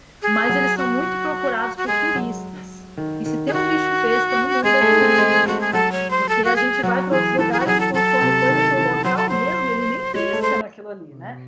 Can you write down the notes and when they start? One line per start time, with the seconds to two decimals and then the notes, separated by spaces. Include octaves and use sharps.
0.22 G#4
0.49 F#3
0.77 F#4
1.77 F#4
1.87 G#3 G#4
2.15 F#3
2.97 D#3
3.26 D#3
3.47 G#4
3.53 D#3 F#4
4.63 G#3 G#4
4.81 A3
5.00 C4
5.18 G#3
5.46 G#3 F#4
5.61 G#4
5.73 F#3 A4
5.92 C#5
6.10 C5
6.29 A4
6.44 F#4
6.56 G#4
6.83 F#3 F#4
7.11 E3 G#4
7.39 E3 A4
7.52 G#4
7.60 F#4
7.66 F#3 G#4
7.80 A4
7.94 F#3 A4
8.21 C3
8.49 D#3
8.77 E3
9.04 F#3 C5
9.17 A4
9.29 F#3 C5
10.14 G#3 C#5
10.33 A3
10.42 C5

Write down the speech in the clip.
Mas eles são muito procurados por turistas. E se tem um bicho besta no mundo, é turista, né? Porque a gente vai para outros lugares e consome coisa que o local mesmo, ele nem trisca naquilo ali, né?